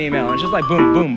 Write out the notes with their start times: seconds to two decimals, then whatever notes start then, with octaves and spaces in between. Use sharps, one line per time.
0.12 A#3 E4 G4
0.29 C#6
0.45 C#6
0.62 D6
0.79 A#3 E4 G4